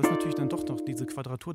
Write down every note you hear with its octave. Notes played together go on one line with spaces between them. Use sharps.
D#4 F4 A4 D5